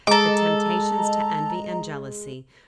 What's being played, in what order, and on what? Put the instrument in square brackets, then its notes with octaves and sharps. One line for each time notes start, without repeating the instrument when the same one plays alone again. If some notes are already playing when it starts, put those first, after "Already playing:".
[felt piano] G#3 [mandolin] A4 D6 [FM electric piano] D#5 A#5